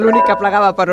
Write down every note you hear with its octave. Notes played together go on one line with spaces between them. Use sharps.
C5
E5
B5
C#5
C5